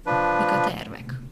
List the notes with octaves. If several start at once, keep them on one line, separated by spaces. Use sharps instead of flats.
F3 D4 B4